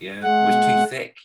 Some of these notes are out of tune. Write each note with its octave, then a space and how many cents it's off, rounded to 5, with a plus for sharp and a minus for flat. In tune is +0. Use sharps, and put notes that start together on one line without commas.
G#3 +40 F#5 +0